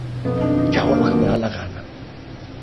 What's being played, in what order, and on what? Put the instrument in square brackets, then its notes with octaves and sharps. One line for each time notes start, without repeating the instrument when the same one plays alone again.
[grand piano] F2 [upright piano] B3
[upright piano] D#4
D4
[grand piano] D#3 F#3
[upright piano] D#4
[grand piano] F2 [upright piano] D4
[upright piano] A#3
[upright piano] B2 [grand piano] D#3 F#3
[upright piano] A#2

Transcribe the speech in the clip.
yo hago lo que me da la gana,